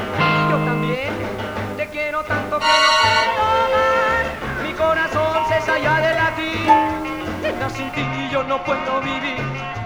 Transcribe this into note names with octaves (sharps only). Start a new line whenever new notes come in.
D#3 G#3 C5 F5
D#5 A#5 C#6 F6 F#6 B6
C5
A#5
C5
E5
D#4 C#5 A5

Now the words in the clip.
y yo también. Te quiero tanto que no puedo más. Mi corazón cesa ya de latir. Nena, sin ti yo no puedo vivir.